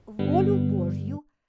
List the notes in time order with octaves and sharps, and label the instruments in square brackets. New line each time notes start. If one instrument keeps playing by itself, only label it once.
[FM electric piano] G2 D3 G3 B3